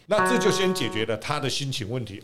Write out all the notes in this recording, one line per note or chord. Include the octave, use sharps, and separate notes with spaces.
F#3